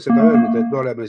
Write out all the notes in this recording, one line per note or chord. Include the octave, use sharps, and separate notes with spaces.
A#3
A3
A#3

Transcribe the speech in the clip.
seda öelnud, et me oleme